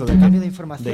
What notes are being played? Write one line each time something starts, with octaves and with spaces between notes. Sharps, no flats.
F#3